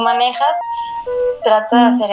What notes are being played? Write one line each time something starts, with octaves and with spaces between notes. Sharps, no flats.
F#5
F5
A#5
A#5
B4
E5
B3